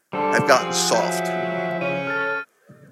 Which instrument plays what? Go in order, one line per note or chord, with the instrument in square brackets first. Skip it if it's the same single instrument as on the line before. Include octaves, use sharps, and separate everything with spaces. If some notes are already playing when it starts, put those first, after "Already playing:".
[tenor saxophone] D3 [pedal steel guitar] G3 A4 [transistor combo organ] D4 C5
[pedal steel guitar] F3 G#4 F#5 [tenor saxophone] C4 [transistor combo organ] G4
[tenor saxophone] F#3 [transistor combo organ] E4 E5 [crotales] G6
[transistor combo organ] C#3 [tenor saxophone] C#4 [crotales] D#7
[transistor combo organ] A4 [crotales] F6 A6